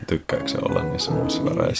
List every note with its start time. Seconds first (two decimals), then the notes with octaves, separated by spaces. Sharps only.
0.31 C#3 E3 G#3 C#5
0.69 E2 B4
1.00 G#4
1.07 C#3 E3 B3 D#4 A4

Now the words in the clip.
tykkääkö se olla niissä muissa niin, väreissä?